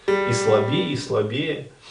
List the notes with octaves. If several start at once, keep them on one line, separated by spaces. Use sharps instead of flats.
G3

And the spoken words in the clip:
и слабее, и слабее.